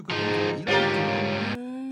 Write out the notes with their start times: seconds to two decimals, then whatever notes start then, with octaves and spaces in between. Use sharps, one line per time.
0.11 G#2 F3 D#4
0.68 G#2 D3 D#3 G3 F4 G4 A#4 C#5